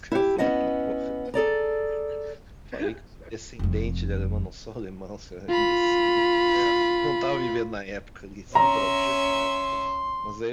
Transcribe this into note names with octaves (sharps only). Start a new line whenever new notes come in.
E4 G4
B3 C#4 E4 D#5 F#5
G#4 A4 D5 A#5
F1 F2
F4 B5
C#4 E5 A#5 C6